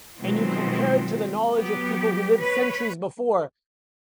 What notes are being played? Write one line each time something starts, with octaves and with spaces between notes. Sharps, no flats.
B2 D#3 F3 F#3 G#3 C4
F#3 B3 G4
B4 C#5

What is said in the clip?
and you compare it to the knowledge of people who lived centuries before